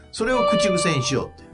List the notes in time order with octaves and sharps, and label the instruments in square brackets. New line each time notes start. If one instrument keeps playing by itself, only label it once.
[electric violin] D5